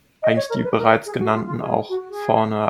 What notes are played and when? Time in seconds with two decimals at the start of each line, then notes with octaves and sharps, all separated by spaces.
0.23 D#5
0.36 C#5
0.50 A#4
0.64 B4
0.78 A#4
1.06 G#4
1.20 F#4
1.34 F4
1.47 F4
1.61 G#4
1.89 F#4
2.10 G#4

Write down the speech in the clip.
eigentlich die bereits genannten auch vorne.